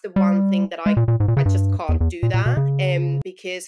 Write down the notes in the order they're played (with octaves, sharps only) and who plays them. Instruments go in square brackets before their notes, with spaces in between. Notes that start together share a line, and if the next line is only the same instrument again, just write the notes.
[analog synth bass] G3
G#3
A#2
A#2
G#2
A#2
C#3
G2
E2
E2
A#2
A#2
B2
C#3